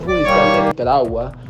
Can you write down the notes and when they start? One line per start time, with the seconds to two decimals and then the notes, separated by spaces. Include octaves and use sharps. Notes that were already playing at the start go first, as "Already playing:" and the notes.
0.08 D5 D6
0.24 A#2 G3 A#3 C#5 C#6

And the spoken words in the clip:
Judicial de Nicaragua